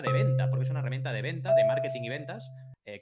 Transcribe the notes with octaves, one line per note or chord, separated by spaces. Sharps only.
C3
E5